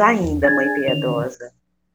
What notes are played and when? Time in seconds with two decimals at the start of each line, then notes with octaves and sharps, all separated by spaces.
0.24 E2
0.44 D4 G#4 G#5 G#6 A6
0.88 D3 D#3 C#4 F7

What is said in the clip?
ainda, Mãe piedosa.